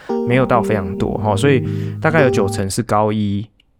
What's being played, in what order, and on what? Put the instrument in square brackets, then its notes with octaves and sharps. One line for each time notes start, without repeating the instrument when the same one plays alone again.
[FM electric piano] A#3 G4 A#4
G3
G3
G3
G3
G#2
D#3
G#2
G#2
A#3
G4
G#2